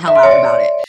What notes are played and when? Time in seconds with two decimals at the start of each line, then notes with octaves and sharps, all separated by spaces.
0.08 E5
0.16 C6
0.23 C#5
0.31 D5